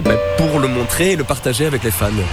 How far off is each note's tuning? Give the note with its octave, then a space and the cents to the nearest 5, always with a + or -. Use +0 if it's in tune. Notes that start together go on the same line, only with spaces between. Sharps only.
B4 -5 D5 -5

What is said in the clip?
ben, pour le montrer et le partager avec les fans.